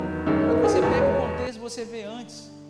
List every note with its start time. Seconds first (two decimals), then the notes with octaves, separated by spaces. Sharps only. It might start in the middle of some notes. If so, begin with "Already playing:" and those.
Already playing: E2 D#3 F#3 B3 D#4
0.27 F#2 D#3 G#3 C#4
0.48 A#4
0.54 B4
0.64 G#4
0.73 F#4
0.82 E2 B2 G#3 G#4
0.92 B4
1.01 C#5
1.10 B4